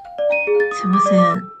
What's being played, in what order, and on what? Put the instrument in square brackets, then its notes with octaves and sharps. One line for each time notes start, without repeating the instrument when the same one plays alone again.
[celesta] D5
D#7
G#4
A6
D#6
D6
D5
D6